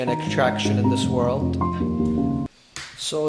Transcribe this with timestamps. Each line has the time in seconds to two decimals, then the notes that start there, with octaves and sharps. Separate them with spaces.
0.07 D#3 A#5
0.26 G#1
0.46 G#1
0.65 G#2
0.84 C3 A#5
1.02 F1
1.22 F1
1.41 F2
1.61 F3 C6
1.80 D#2
1.99 D#2
2.17 C#3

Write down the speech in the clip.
and attraction in this world. So,